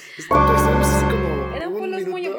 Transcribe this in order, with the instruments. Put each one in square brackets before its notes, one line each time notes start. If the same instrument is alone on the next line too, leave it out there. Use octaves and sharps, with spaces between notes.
[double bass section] C#2 [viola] F#3 C5 [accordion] D4 [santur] C#6 D6